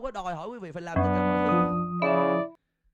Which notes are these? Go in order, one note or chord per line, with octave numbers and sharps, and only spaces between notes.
F#2 B3 D4
F3 D#6
C#3 E4 D5